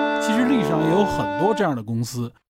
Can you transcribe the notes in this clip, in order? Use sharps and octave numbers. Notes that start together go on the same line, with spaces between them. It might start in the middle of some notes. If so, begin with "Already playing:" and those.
Already playing: A3 D4
D2
D4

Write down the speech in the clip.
其实历史上也有很多这样的公司，